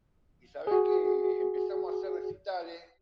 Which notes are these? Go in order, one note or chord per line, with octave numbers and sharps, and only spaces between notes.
F#4 G#4